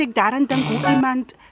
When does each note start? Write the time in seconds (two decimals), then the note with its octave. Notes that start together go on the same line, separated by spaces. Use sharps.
0.51 D#2 D3
0.83 C#5 F#5 A5